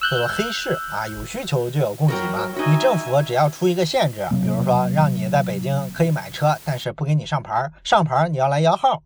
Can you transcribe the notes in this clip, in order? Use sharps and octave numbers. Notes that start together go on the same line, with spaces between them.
E6 F#6 G6
F#3 F#4 A#4 G5
D#4 F#4 E5 G#5
C3 F#3 A#3